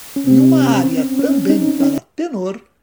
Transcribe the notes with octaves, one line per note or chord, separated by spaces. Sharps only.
C#4
C3 C4
C#4
C4
C#4
D#4
C#4